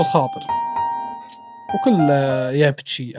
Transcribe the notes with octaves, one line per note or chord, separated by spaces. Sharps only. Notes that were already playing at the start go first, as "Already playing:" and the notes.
Already playing: G5
A#5
A#5
G5
F5
D#5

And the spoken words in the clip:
الخاطر. وكل يبكي